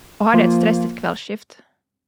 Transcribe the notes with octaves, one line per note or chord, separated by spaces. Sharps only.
F3 A#3 F4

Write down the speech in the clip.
och hade ett stressigt kvällsskift.